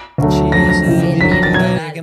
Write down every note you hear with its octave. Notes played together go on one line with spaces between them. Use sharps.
D2 D3 F#3 A3
F2 D3 F#3 A3 A#6
A#6
F2 C#3 E3
G1 F2 D3 F#3 B6
A#6
A6
B2 F#3 G#6